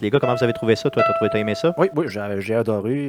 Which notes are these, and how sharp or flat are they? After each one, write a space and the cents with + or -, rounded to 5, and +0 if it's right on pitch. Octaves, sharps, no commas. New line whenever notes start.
E5 +0
E5 +15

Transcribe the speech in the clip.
Les gars, comment vous avez trouvé ça? Toi, tu as aimé ça? Oui, oui, j'ai adoré.